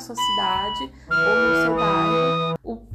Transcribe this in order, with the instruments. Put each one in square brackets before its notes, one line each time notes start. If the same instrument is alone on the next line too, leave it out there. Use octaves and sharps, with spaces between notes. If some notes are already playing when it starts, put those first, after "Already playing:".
[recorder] B5
[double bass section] E3 [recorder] F6
[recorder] D#6